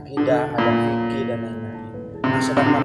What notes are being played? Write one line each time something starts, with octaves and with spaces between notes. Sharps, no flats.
D3
A#2
C3
C3
D3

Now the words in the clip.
akidah ada fikih dan lain-lain. Nah, sedangkan